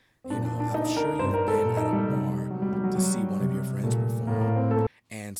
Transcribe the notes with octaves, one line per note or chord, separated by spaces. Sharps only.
C4
A#2 D4
D4
D4
D#4
A#4
G2 C5
A#4
A4
A#2
D#4
G3
C3
F#3
G3
G3
F#3
F#3 G3
C3
A#2 A3
A2 A#3
A#3
C4
A4